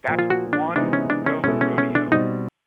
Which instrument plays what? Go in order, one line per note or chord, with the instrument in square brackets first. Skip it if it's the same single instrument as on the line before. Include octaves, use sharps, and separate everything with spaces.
[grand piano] A#2 F3 A#3
[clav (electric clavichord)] F4
F#4
D4
[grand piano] C3 E3 G#3 B3 D#4 [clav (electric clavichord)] D4
[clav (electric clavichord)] C#4
D4
C#4
[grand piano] B2 G#3 B3 E4 A4 [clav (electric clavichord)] C#4
[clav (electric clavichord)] C#4
C#4
D4
[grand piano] B2 G3 C4 [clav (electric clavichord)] D#4